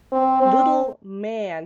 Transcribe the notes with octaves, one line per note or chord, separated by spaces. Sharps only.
C4
C4